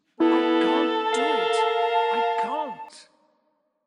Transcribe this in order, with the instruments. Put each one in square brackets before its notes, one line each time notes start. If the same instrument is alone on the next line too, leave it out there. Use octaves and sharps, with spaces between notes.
[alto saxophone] B3 [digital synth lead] E4 [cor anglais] A4 [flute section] A5
[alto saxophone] A#4 [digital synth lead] F5